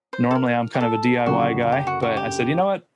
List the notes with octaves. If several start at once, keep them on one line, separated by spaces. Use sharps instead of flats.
C5
A4
A#4
G4
A4
F#1 F#2 D3 F#4
G4
F#4
F#4
G4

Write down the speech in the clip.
normally I'm kind of a DIY guy, but I said, you know what?